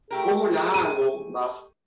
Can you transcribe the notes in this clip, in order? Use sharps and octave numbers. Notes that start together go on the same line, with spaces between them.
A3 G4 G#4 A#4
D#7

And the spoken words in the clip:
¿cómo la hago más?